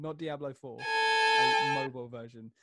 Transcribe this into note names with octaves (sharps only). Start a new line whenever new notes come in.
A4 G#5